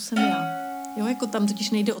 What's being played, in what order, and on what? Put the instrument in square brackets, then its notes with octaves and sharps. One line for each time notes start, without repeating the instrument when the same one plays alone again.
[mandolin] C#4 F#5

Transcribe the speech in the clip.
jsem já. Jo, jako tam totiž nejde o